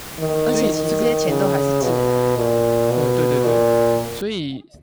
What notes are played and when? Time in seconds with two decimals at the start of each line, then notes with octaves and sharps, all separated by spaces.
0.19 D#3
0.74 D#3
1.28 C#3
1.82 B2
2.37 A#2
2.91 B2
3.45 A#2